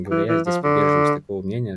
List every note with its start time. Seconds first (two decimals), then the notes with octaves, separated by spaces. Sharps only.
0.10 E3
0.28 E3
0.46 F3
0.63 D3